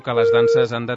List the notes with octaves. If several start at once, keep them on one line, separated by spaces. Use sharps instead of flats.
A#4